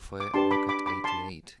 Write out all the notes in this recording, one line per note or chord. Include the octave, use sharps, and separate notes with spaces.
D6
D4 G4 B4 A5 C6
B5 D6
B5 D6
B5 D6
A5 C6